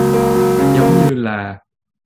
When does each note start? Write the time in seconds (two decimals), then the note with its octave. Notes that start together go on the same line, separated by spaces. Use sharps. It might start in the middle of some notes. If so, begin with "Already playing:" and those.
Already playing: C#2 F#3 A#3
0.13 A#3
0.35 F#3
0.59 C#3
0.80 A#3